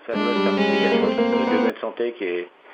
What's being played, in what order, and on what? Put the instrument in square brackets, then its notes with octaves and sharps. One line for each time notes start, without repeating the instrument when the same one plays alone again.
[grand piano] G#3 [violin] D4
[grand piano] G3
[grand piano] G#3 [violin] C#4
[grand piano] G3
G#3
A#3
[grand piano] A3 [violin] C4
[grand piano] A#3
A#3
B3